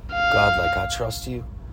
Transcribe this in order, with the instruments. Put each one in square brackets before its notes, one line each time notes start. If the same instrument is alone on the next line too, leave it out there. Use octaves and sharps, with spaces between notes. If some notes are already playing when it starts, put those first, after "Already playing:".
[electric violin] F5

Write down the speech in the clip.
God, like I trust you.